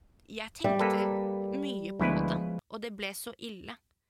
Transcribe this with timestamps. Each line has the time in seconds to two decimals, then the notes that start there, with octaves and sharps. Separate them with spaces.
0.64 G3 E5
0.79 A#3 A4 B4 D5 B5 B6
2.00 D2 F3 G#3 B3 E4 B4